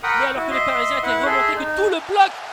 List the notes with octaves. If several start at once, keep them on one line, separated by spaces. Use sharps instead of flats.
A#4 F#5 G5 B5 C#6 D#6
E4 F#4
D#5 E5 C6
E4 B4 F#5
G#4 A4 E5 C6
D#4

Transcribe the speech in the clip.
Mais alors que les Parisiens étaient remontés, que tout le bloc